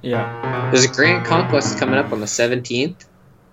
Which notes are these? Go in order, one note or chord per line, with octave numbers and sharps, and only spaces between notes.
A#2
C3
B2
C3
A#2
A#2
B2
A2
G#2
G#2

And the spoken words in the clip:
Yeah. There's a grand conquest coming up on the seventeenth,